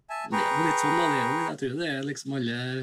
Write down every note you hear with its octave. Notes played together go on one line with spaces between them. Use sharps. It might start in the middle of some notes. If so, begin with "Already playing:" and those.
E5 G#5 A5
G#4 B4 G5 A#5 C#6